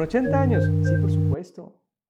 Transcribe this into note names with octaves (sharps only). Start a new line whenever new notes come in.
G2 D#3 C#5
C5
C5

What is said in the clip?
80 años? Sí, por supuesto.